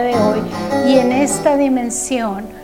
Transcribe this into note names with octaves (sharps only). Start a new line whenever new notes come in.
G#2 F3 C4
A#1
G#2 F3
G#2 C#4
E3 G3
G#2
E3 G3